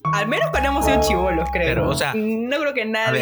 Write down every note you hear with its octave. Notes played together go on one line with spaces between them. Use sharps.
D#3 C#6
C2 G#5
D2 A3 D#5
C#6
F1